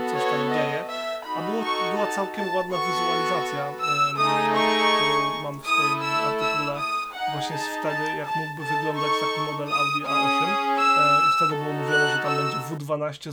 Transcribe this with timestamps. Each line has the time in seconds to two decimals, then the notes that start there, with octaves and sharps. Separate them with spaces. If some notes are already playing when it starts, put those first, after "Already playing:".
Already playing: B3 F#4 A4
0.15 C#5
0.52 D#5
0.88 E5
1.25 D#4 F#4 A4 B5
1.62 C#6
1.99 A5
2.35 A5
2.72 B3 F#4 A4 C#6
3.82 E6
4.19 A3 D#4 G#4 D#6
4.56 C#6
5.65 A3 E4 A4 D#6
6.02 E6
6.39 E6
6.76 D#6
7.12 D#4 G#4 F#5
7.49 A5
7.86 A5
8.23 A5
8.59 D#4 A4 A5
8.96 C#6
9.69 D#6
10.06 C#4 G#4 D#6
10.80 E6
11.53 D#4 F#4 A4
11.89 F#6
12.26 E6